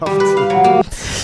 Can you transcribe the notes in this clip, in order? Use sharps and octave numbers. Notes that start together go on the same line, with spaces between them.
G3
B4
F5
F#3
A#3